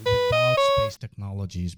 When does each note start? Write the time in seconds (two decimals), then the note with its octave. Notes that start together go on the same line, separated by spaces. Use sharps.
0.06 B4
0.32 D#5
0.57 C#5